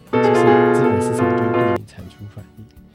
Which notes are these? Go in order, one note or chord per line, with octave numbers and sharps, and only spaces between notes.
B2 A4
G#4
F4
B2 G#4
B2 A4
B2 F4
B2 F4